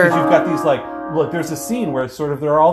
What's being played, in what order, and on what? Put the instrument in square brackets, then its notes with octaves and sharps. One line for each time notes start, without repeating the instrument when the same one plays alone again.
[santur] A#3 C#4 D#4 F4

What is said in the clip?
because you've got these like look there's a scene where sort of there are all